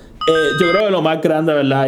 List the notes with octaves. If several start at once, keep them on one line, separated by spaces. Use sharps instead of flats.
D#6
G6
C7